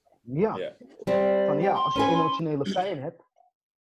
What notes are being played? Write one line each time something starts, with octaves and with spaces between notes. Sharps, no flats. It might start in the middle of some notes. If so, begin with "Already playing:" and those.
G3 C4 D5
G5
C6
C#4 B4 G#5
C6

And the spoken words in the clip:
Ja. Van ja, als je emotionele pijn hebt,